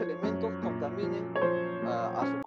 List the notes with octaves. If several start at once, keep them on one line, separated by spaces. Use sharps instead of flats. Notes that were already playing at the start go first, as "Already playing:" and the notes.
Already playing: F3 C5 C#5
F#2
A#2
F3
C#5
F3 C5
A#2
C#4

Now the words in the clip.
elementos contaminen a, su,